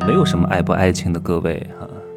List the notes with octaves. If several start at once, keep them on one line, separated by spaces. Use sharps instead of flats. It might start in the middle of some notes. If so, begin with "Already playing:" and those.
F#2 D#3 F#3 D#6